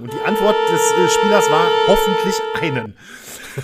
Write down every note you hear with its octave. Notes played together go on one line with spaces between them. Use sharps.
A4 A#4